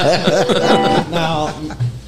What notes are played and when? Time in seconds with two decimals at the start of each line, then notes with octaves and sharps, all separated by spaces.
0.21 B4
0.61 D3 A3 B3 F4 G5 B5